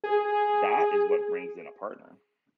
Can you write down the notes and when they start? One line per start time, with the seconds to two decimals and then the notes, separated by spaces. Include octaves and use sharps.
0.04 G#4